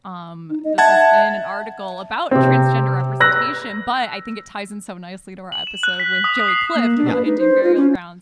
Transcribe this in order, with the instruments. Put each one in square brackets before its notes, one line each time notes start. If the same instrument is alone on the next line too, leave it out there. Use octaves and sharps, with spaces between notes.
[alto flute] D#4
D#5
[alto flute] E5 [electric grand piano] F#5 A5 G#6
[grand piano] C3 C4
E6 F#6 A#6
[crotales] F#7
E7
F#6
B6
D#6
C7
[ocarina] A#3
D4
B4
D#4
C5
F4
C#4